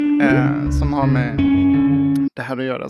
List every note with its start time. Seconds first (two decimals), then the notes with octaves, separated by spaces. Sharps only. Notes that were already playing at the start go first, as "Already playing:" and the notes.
Already playing: D4
0.30 C#3
0.66 C#2
1.02 C#3
1.38 F#2 C#4
1.74 D3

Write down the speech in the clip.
Mm. eh, som har med det här att göra.